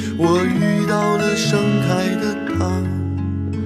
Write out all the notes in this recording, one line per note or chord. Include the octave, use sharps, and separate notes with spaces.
F4
B3
D#5
G#4
F5
A#4
D3
C3
A3
E4
G#4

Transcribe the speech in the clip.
我遇到了盛开的她，